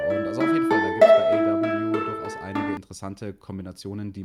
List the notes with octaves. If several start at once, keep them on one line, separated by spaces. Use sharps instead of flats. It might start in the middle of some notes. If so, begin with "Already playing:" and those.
Already playing: D5
E4
E4
A4
A4 E5
E4
E4
A4
A4
D4